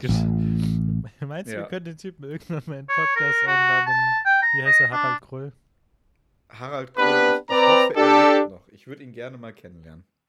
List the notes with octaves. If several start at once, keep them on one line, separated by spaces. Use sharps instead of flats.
A1
C#5
A#4
F#4
A5
G5
A#5
D#5
D4
B3 C4 D4 G4 B4
C4 B4 D5 A#5
D4 G4 A4